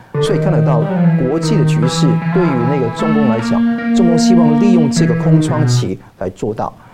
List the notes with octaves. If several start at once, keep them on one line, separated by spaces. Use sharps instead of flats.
D3
D#3
G3
F#3
F3
E3
D#3
E3
E3
F3
E3
E3
A3
A#3
A#3
E3
D#3
B2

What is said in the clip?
所以看得到国际的局势对于那个中共来讲，中共希望利用这个空窗期来做大。